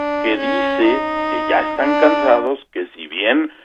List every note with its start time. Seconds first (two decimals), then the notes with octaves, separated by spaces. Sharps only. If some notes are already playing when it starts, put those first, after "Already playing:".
Already playing: D4
0.38 C#4
0.85 D#4
1.80 D4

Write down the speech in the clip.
que dice que ya están cansados, que si bien